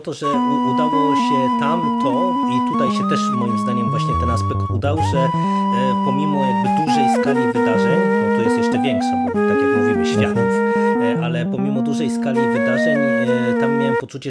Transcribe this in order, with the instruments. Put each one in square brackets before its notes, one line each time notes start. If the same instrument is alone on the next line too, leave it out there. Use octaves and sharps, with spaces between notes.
[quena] C#6
[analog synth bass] B3 [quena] B5
[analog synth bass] C#4
A#3
B3
A#3
A#3
C#4
[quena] A#5
[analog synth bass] B3 [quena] B5
[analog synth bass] C#4
B3
[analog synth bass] A#3 [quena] C#6
[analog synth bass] G#3
[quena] C#6
[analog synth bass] G3 [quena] D#6
[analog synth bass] G#3
[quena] C#6
B5
C#6
[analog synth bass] C#3
D#3
E2
G2
G2
G2
G2
[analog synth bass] G2 [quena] G#5
[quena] A#5
[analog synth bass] E3 [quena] B5
[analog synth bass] E3
G3
[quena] A#5
G#5
[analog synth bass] B3 [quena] G#5
[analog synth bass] A#3 [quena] G5
[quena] B4
[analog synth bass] B3 [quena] G#4
[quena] A#4
[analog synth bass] B3 [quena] A#4
[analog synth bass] G3
E3
G3
G#3
B3
A#3
[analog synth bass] B3 [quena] G5
[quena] E5
G5
A#4
[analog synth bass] G#3 [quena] G#4
[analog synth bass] C#4
B3
[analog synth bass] A#3 [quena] G4
[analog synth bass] G#3 [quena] G#4
[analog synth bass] G3 [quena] A#4
[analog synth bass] G#3
G#3
B3
E3
G3
G3
G#3
A#3
[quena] A#4
C#5
D#5
C#5
B4
A#4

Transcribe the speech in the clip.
to, że u, udało się tam to i tutaj się też moim zdaniem właśnie ten aspekt udał, że e, pomimo jakby dużej skali wydarzeń, no tu jest jeszcze większa, bo tak jak mówimy, mhm. E, ale pomimo dużej skali wydarzeń, e, tam miałem poczucie,